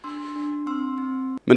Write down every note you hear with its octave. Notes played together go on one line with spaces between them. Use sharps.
D4 C6 E6
D4
C4 C6 E6
C4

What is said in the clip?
Men